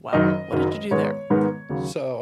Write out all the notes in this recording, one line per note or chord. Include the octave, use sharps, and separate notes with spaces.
F#1 F#2 D#3 F#3 D#5
F#1 F#2 D#3 F#3
G#2 D#3 G#3 B3 C#5
G#2 D#3 G#3 B3
D#2 C#3 F#3